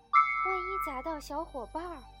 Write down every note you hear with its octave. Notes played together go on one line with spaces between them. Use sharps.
D6 E6 C7 C#7